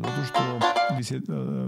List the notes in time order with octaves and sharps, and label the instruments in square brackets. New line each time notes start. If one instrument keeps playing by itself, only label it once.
[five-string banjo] D4 F#4
A#3 F4 A4
B3 D4 F4 C#5 A5
D5 F5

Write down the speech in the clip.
Zato što vi se, e,